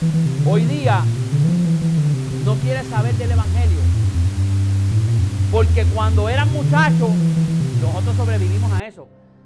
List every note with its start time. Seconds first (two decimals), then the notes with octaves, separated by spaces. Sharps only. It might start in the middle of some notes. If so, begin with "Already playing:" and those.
0.02 E3
0.14 E3
0.26 C3
0.38 D3
0.51 E3
0.67 C3
0.84 A2
1.00 A#2
1.16 C3
1.32 D3
1.44 E3
1.49 F3
1.65 E3
1.82 E3
1.97 D3
2.14 C3
2.31 C3
2.47 C3
2.63 C3
2.79 C3
2.96 A#2
3.12 G2
3.28 F2
3.45 F2
3.61 E2
3.77 F2
3.94 A2
4.04 G2
4.15 F2
4.25 G2
4.91 A2
5.08 A#2
5.19 F2
5.24 G2
5.40 G2
5.53 F2
5.65 E2
5.78 F2
5.89 G2
6.06 F2
6.22 G2
6.32 G2
6.38 A2
6.50 C3
6.63 D3
6.75 E3
6.87 E3
7.04 F3
7.20 E3
7.36 E3
7.48 E3
7.60 C3
7.73 A#2
7.85 G2